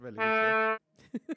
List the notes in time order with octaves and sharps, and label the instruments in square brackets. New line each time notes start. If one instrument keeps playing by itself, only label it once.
[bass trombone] A3